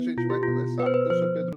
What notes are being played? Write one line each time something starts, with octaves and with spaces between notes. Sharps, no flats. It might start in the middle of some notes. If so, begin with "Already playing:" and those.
Already playing: B3 E4
B2 F4
G4
F4
B2
B3 B4
C5
B4
F3 C5